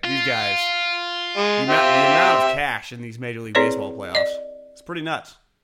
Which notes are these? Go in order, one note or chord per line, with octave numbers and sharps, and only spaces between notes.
F4
G#3
C4 G4 E5
C4 E4 G#4 B4 C#5 D5
D5 D#5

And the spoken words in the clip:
These guys, the amount the amount of cash in these Major League Baseball playoffs, it's pretty nuts.